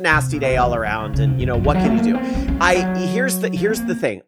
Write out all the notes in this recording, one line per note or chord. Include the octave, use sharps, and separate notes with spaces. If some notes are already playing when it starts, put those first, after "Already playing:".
C3
A#2
C3
D#3
D#3
F3
C#3
C#3
C3
F#2
F#2
D#3
F#3
A3
A#3
C4
C#4
C#4
D#3
F#3
F3
C4
A#3